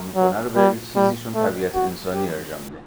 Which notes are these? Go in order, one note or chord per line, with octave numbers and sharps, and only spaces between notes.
F#3
G3
G3
A3
F#4
G4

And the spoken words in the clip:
می‌کنه رو به چیزیشون طبیعت انسانی ارجام میده.